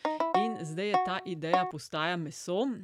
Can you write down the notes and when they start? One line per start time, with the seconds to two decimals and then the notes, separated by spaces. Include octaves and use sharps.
0.05 D#4
0.20 E4
0.34 F#4
0.94 F#4
1.53 F#4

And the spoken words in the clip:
In zdaj je ta ideja postaja meso,